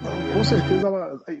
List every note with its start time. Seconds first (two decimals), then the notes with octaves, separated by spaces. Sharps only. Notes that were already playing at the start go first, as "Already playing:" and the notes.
Already playing: E2 C#3 E3 G5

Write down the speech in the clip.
Não, com certeza, ela,